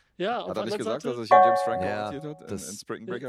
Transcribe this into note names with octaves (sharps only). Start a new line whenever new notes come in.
C#5 D#5 F#5 G#5 C#6